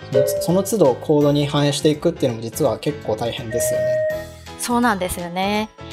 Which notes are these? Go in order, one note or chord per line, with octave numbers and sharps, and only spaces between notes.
G#4 C5 D5
D#5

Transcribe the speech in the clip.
その都度コードに反映していくっていうのも実は結構大変ですよね。そうなんですよね。